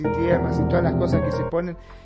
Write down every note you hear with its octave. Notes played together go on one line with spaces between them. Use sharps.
E1 A#4
E2 C3 F3
E1
E2 C3 F3
E1 C#5
C5
A#4